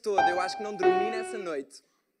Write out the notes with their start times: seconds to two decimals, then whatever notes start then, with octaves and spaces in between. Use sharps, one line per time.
0.18 G5
0.83 F#4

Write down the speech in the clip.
toda, eu acho que não dormi nessa noite.